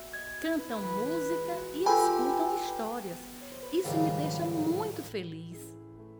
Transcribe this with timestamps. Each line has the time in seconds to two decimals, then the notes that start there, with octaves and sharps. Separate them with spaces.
0.13 G#6
0.67 B4
1.86 F4 G4 A4 B4 G5 G#5 B5
3.85 D#2 G#2 C#3 F3 G3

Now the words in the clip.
Cantam música e escutam histórias. Isso me deixa muito feliz.